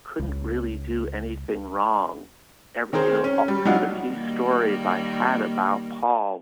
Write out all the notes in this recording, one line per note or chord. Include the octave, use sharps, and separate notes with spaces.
C#2
D#3 C4 G#4 A#4 C5
C#4
G3
F#3 G3 D4 D#4 F4 F#4
D#3 G3 A#3